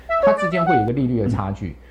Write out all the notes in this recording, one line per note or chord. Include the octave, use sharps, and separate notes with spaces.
E5
C#5
D5
E5
F#5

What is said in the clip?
它之间会有一个利率的差距。